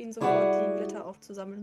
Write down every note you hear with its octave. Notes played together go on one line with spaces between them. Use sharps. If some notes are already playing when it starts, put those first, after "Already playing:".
G3 E4 F#4 G#4 D5 F#5